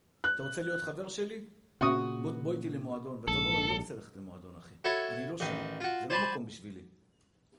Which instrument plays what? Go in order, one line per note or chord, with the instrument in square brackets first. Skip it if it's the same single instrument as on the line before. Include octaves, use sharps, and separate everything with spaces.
[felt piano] F#6
[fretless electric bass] A#2 C#3 [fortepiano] F#4 C#6 D#6
[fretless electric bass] A#1 G#2 [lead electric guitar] A4
[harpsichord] E4 F#4 A4 C#5
A1 D#3
F4 F#4
C5 D5 G#5 A5 B5 C6